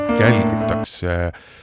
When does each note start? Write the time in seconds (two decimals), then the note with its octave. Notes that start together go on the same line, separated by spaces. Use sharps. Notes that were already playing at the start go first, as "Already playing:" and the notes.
Already playing: D4
0.09 A#3
0.26 A2
0.43 D4
0.61 A3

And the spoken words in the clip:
jälgitakse,